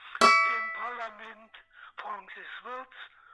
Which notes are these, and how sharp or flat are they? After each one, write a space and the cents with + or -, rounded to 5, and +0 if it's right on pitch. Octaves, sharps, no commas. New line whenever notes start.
E5 +0 C#6 +45